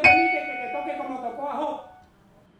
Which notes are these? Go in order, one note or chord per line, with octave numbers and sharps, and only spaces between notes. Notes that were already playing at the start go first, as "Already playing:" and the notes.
F#5 C#7 D#7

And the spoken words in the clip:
permite que te toque como tocó a Job,